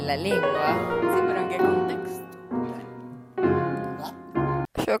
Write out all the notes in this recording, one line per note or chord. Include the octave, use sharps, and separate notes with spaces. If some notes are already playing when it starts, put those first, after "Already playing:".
Already playing: F#2 C#3 F3 B3
B4
C#5
D#5
A#2 F3 A#3 F5
A#4
F4
F#4
F#4
G#2 F3 A#3 F#4
B2 A#3
F#4
F2 C#3 G#3 F4
C#2 C#3 G#3 F4